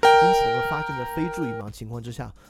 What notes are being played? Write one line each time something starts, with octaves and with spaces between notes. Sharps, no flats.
A#4 G5